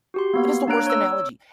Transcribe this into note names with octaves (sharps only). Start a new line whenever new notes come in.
F#4 G4 C6
A#3 B3 F5
A#3 D4 C#5 A#5 F#6 D7
C#5 E6